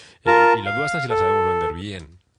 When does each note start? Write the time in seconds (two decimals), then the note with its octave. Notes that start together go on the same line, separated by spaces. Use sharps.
0.27 F4 A#4 A5 A#5
0.66 F5
1.10 A4